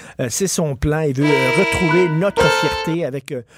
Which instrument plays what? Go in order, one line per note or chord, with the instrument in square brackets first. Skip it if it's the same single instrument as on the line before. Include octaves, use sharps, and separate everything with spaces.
[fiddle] E4 A#4
[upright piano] B5 F#6
[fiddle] A4 [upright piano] A#4 C5 F6